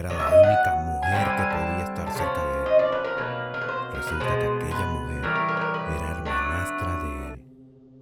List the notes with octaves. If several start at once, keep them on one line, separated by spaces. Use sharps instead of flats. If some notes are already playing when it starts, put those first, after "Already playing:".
F#3 B3 D4
E5
D#5
F#5
G#5
D3 G3 C4 E4 G5
G#5
G#5
A5
A5
C3 F3 C#4
D#5
D5
B4
A#4
B2 F#3 A#3 B4
A#4
B4
C5
A#4
B4
B2 G#3 B3 C5
B4
A2 E3 G3 A#4
A#4
A#4
B4
A#4
B4
F#3 A3 D4